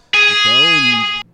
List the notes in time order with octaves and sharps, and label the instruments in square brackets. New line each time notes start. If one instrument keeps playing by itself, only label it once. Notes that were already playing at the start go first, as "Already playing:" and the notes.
[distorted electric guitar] G#4